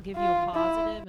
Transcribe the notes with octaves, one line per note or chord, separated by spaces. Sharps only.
F4
E4